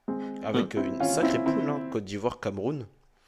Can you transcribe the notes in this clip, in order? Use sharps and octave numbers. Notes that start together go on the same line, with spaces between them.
G#3 C4
C4 E4
C#4 F4
C4 E4
C4 E4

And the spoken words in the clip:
avec hum. une sacrée poule, hein, Côte d'Ivoire, Cameroun,